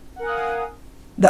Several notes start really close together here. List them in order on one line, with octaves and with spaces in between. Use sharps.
F#5 A#4 G#5 D#6 F5